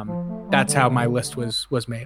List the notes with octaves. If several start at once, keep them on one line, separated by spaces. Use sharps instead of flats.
F3
A3
G3
D3
C3
D3
A3